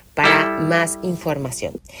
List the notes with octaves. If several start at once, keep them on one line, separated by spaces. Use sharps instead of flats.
G3 E4 A4